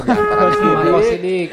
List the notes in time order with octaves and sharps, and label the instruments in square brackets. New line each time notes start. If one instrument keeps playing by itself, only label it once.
[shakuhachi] G#4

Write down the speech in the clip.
di antaranya. Marco Sidik.